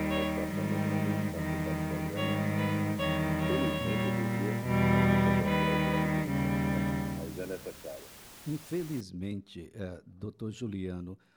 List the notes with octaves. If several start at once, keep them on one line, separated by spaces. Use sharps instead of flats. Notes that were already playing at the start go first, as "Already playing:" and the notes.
Already playing: D#2 D#3 G3
C#5
G#2 D#3 G3
E2 D#3 G3
G#2 D#3 G3 C#5
B4
E2 D#3 G3 C#5
C#5
A#2 G3
E2 B2 G3
D#2 D#3 G3 B4
D#2 C#3 G3